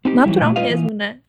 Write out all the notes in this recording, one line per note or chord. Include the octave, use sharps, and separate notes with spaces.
C4 D#4 G4
E3 F#3 G3 E4
A#2 E3 A3
F4 B4 D#5 F5
E3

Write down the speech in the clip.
Natural mesmo, né?